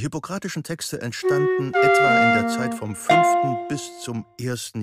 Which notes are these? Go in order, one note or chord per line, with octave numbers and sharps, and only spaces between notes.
F#4
G4 F5
A#3
F4 F5